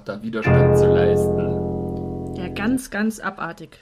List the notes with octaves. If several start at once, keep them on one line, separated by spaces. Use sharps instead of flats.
F1 G#3 F4 A6 D7 E7